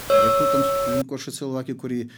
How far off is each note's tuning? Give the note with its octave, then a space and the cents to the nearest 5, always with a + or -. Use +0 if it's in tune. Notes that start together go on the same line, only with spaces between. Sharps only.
C#5 +0 E6 +0